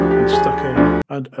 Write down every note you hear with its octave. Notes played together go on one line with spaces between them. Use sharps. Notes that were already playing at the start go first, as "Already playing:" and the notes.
Already playing: D2 D3 F3 G4
G4
G#4
D2 D3 F3